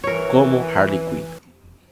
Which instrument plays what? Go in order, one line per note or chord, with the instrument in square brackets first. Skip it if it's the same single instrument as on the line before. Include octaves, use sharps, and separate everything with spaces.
[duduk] E3 [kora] A#4 C#5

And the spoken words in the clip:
como Harley Quinn.